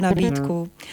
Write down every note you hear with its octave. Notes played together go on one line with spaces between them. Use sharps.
G3
F3
A#3
C#3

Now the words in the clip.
nabídku